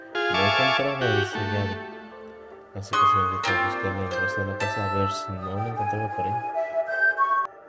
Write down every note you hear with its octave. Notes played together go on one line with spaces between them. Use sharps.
F4 G#4
E5 F5 G#5 A5 C#6 D6
F#4 G4
A3
G#4 C6 C#6 F#6
A#3 C4 D#4 F4
C5 G6
E5 A5
D#6
G5
G#5
G#5
E5
G6
C#6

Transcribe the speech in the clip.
no encontraba esa llave. Así que se dedicó a buscarla en el resto de la casa a ver si no la encontraba por ahí.